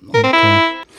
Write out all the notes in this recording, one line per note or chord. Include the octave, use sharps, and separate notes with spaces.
A#4
C4
E4